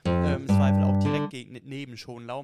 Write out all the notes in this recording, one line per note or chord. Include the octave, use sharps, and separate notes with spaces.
F2
G2
D3